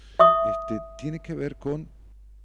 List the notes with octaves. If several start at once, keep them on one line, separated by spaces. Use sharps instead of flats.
E5 C#6 D#6